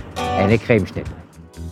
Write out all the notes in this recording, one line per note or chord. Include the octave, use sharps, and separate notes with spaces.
F#3 B3 D4 G4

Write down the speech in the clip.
eine Cremeschnitte.